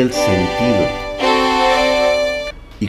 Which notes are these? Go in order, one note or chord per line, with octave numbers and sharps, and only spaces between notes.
B3 D4 G4 D5
C4 F#4 A4
D5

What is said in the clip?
el sentido. Y